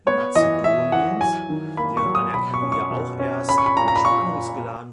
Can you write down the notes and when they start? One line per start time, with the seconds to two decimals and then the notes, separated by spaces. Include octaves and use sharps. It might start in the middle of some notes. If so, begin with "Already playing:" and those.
0.07 B3 C#5
0.35 E3 D#5
0.64 E3 E5
0.92 E3 F#5
1.21 F#3 G#5
1.49 D#3
1.77 A#3 B5
1.97 C#6
2.06 F#3
2.15 D#6
2.34 B2 B5
2.54 C#6
2.62 C#4
2.72 C#6
2.91 B2
3.19 C#4
3.48 C#4 B5
3.58 C#6
3.66 B5
3.77 A#2 A#5
3.88 A#5
3.96 B5
4.05 A#2 C#6
4.34 A#2